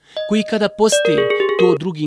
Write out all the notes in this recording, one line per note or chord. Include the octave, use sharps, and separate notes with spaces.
D#5
D5
A#4
G#4
G#4
G4
G#4
A#4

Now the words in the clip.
koji kada poste to drugi